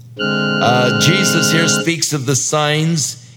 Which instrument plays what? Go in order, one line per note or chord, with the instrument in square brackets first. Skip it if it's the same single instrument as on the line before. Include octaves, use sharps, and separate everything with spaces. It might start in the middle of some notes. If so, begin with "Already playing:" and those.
[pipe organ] D3 G#3 C4 F6 F#6